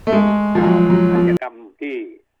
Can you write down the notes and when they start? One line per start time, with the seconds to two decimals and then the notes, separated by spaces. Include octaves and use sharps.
0.07 A3
0.12 G#3
0.55 F3
0.64 F#3
0.90 F#3
1.15 F3